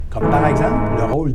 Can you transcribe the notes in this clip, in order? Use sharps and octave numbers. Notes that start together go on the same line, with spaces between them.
G#2 E3 A3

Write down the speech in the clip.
Comme par exemple, le rôle